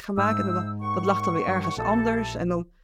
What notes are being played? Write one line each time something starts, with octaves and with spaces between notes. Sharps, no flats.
G#2 E4 C5 E6
D#2 F#5 C#6
G2
A#1 E4 G4 A4